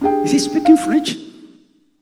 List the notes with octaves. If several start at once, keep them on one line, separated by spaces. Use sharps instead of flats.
D4 G4 G#4 G5
F5